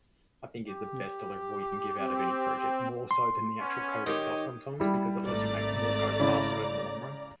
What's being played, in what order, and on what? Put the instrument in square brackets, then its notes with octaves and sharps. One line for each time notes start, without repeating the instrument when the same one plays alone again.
[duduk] G4
[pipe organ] C4
[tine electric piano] C6
[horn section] B3 C#4
[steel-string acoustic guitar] D#3 G4 [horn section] C#5 D#5
[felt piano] G3 E4
[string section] G#1 A3 A6 [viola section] D5 A#5
[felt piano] C#3 E4